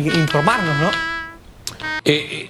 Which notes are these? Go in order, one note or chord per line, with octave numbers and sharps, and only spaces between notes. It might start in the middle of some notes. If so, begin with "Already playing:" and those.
F#4
E4
D#4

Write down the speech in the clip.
informarnos, ¿no? Eh,